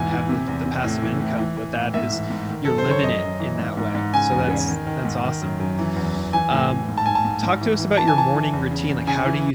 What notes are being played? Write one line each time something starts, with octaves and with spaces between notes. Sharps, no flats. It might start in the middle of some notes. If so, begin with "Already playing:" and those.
Already playing: E2 G#2 E3 G#5
E3
C3
E2
C3
A2
E3
A2
E3
E3
A2
G#2 E5
E3
G#2
D#3
F#2 A4
C5
D#3
C#5
F#2 D#5
F#2
E3
G#2
G#2
G#2
C#3 G#5
E2
C#3
D#3
D#3
G#2
D#3
F#2
F#2
E3
E2
E2
E3 G#5
A2
A2
G#2
A5
G#2 G#5
A5
G#2
G#2
E3
E3
E3 A5
G#5
E3 A5
E3
E2
C#3
E2
C#3 G#5
E3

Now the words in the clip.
and have the the passive income, but that is you're living it in that way. So that's that's awesome. Um talk to us about your morning routine. Like how do you